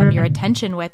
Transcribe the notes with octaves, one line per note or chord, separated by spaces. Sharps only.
D3
A2
B2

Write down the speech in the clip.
um, your attention with.